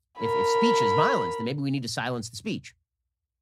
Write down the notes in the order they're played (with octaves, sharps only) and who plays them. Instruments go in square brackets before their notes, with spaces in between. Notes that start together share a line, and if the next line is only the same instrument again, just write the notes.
[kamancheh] A#4 B5